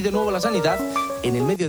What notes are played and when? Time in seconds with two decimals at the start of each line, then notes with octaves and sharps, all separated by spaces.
0.14 B4
0.29 D5
0.43 D5
0.55 A#4
0.68 E5
0.79 C#4
0.96 D6
1.10 C#5
1.26 F#4
1.40 G#4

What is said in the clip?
de nuevo la sanidad en el medio